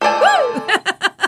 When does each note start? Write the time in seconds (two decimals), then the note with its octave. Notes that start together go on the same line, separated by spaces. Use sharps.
0.01 A4 C5 D5 G#5